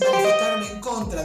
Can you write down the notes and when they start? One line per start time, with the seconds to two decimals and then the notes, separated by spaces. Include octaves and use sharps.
0.01 C5
0.13 G4
0.25 D#5